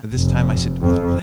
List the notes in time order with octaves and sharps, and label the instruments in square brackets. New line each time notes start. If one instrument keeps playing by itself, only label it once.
[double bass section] F1
F2